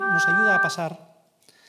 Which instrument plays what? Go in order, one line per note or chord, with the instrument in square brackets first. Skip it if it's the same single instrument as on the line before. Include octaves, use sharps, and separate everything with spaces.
[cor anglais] G4